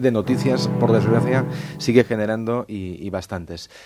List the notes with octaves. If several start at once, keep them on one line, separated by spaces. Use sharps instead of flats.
B2 D3 E3 G3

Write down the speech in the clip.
de noticias, por desgracia, sigue generando y bastantes.